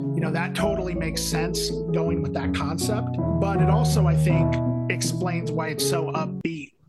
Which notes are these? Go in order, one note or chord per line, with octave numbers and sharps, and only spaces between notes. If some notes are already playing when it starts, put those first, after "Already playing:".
Already playing: C#3 E3
F#3
A1 E5
D#5
A1 C#5
B4
E3 A4
G#4
E3 A4
G#4
F#2
F#2
B2 F#4
E2 E4
D#2 F#4
D#2
B2 E4
B2
E3
A3
C#3 G#4
F#3